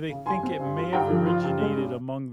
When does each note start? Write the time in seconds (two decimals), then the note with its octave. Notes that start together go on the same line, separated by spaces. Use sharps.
0.09 C#3
0.26 G2 G#5 C6
0.43 C4
0.59 G2
0.76 F4
0.93 G2 G5 A#5
1.10 F3
1.26 F4
1.43 G2
1.60 G#3
1.77 C#4